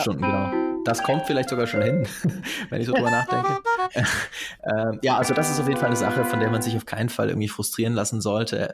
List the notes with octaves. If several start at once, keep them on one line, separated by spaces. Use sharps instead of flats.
C4 B5 D#7
E4 F#4
G5 G#6 F7
F5
C5 C#5 C7
A5
F#4
G4
A#4
F#4
B3 G4
F4 B4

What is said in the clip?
Stunden, genau. Das kommt vielleicht sogar schon hin, wenn ich so drüber nachdenke. ähm, ja, also das ist auf jeden Fall eine Sache, von der man sich auf keinen Fall irgendwie frustrieren lassen sollte.